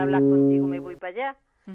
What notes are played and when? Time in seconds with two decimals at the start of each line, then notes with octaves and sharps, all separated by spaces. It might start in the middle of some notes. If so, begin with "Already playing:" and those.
Already playing: C#3